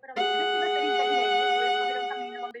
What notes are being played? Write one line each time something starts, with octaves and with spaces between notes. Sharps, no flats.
G#4 F#5